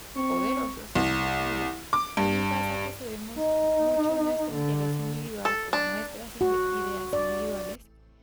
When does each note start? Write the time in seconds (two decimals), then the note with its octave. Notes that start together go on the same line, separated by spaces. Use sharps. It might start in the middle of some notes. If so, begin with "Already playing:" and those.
0.16 C4 C#6
0.95 C2
1.93 D6
2.17 G2
3.38 D#4
4.53 D3
5.45 A4
5.73 D4
6.41 F#4
7.13 D5